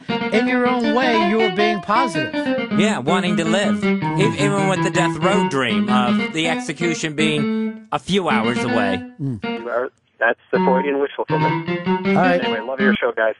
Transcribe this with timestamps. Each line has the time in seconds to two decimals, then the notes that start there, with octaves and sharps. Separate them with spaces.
0.10 A#3
0.21 A#3
0.34 B3
0.47 B3
0.65 A#3
0.84 D4
1.03 D#4
1.13 E4
1.21 F4
1.40 F#4
1.59 F4
1.96 E4
2.15 D#4
2.34 D4
2.46 C4
2.58 A#3
2.71 G#3
3.08 G3
3.27 G#3
3.46 A3
3.64 G#3
3.83 G3
4.02 D#3
4.21 E3
4.39 D3
4.58 D#3
4.76 E3
4.95 E3
5.22 F3
5.32 F#3
5.70 G#3
5.88 G#3
6.08 G#3
6.19 A#3
6.45 B3
6.81 A#3
7.20 A3
7.38 A3
8.31 A3
8.44 A#3
8.56 A#3
8.68 B3
9.44 A#3
10.55 F#3
11.30 D#3
11.41 D#3
11.49 E3
11.68 F3
11.86 F#3
12.05 G3
12.24 C4
12.42 A#3
12.80 G#3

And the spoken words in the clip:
in your own way, you're being positive. Yeah, wanting to live. Hmm. Ev- Even with the death row dream of the execution being a few hours away. Hmm. You are. That's the Freudian wish fulfillment. All right. Anyway, love your show, guys.